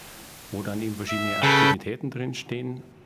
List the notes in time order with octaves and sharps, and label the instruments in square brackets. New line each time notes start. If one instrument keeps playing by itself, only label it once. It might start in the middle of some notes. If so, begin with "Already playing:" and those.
[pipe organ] E5
[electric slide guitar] C#3 [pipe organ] A4 B4 G6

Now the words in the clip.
wo dann eben verschiedene Aktivitäten drinstehen.